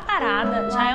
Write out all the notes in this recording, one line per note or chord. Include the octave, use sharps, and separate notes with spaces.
C#4 A#4 C#5
G#3 E4 C#5 E5 B5
A#4
B3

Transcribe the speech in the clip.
parada já é